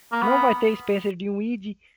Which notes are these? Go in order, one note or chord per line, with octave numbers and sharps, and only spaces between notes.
A#3
B3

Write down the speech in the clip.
não vai ter Spencer Dinwiddie,